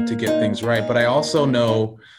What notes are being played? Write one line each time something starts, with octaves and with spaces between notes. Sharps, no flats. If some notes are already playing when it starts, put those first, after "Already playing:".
Already playing: A#3
A#2 D#4
A#2
D#4
A#3
A#3
D#4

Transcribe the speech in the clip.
to get things right. But I also know